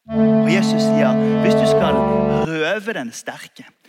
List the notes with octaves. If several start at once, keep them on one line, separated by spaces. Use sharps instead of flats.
F2 D3 A3
D2 D3 G3